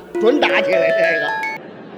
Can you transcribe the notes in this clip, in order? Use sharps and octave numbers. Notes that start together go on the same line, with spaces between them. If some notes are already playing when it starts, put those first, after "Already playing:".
F4
C#5
E5
A6
G#6
A5
C#7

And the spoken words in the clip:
准打起来这个。